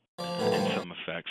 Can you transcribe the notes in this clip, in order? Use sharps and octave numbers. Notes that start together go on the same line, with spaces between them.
F3 D5
A2 D#3 F#3 A3 B3
D#3 F3 G3 C5 C6
C#4